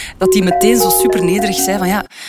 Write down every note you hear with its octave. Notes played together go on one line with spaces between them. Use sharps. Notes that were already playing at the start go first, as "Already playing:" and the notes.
F#4
C#5
F5
F#4
A#4 G#5
F#4
D#5
F#4
C#4 F5
C#4
C5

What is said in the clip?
Dat hij meteen zo super nederig zei van ja,